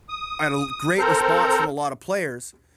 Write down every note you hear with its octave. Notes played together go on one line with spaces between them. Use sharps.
D#6
C4 A4 A#4 C5 A#5